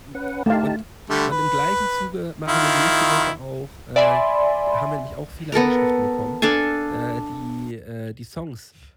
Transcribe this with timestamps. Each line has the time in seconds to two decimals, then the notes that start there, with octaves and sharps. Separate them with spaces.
0.15 C#4 B4 F#5
0.46 A3 D#4 G4 F5 A5
1.10 D3 G3 A3
1.32 B4
2.48 D#3 E4 F4
3.96 D5 E5 G#5 B5 C6
5.52 B3 A4 A#4 A#5
6.42 D4 A4 F5 G#5